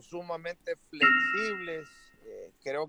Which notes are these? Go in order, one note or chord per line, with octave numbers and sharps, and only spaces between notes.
E6 F6 A#6 C7 E7 F7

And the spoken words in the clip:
sumamente flexibles. Eh, creo